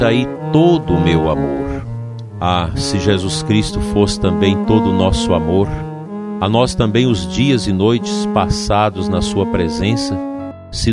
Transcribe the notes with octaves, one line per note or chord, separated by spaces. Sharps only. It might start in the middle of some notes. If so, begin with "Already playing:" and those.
Already playing: C#3
D#3
D#3
C#3
A#2
G#2
C#3
D#3
G#3
G#3
A#3
A#3
D#3
G#3
F#3
G#3
G#3
A#3
C#4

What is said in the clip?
aí todo o meu amor. Ah, se Jesus Cristo fosse também todo o nosso amor, a nós também os dias e noites passados na Sua presença se